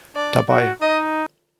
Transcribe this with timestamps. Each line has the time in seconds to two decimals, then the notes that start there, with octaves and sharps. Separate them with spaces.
0.15 D4 D5
0.49 F#4
0.81 D#4 D#5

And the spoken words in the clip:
dabei.